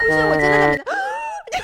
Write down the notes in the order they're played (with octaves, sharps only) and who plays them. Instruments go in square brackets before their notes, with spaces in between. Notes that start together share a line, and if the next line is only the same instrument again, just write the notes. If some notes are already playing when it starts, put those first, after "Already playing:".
Already playing: [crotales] A#6
[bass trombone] D#3
[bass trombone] D3 [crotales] B6
[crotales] A#6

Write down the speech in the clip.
不是，我真的就没那。